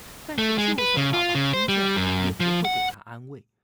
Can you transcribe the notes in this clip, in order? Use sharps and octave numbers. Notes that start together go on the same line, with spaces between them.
A3
G#3
B4
C#3
F4
C#3
C5
G3
F#2
F3
F#5